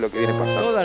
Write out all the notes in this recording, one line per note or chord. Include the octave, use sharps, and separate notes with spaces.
A#2 C#5
C5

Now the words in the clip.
lo que viene pasando. Toda